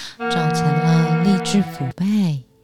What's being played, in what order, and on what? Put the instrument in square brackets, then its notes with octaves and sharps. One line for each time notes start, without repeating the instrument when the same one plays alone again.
[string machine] E3 [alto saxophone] A#3 [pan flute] F#5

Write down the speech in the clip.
造成了吏治腐败，